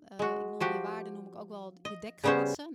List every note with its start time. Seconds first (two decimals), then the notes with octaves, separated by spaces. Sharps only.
0.19 G#3 F#4
0.60 F3 F#4 G4
1.85 D#5
2.24 C#3 G3 B3 C#4 C5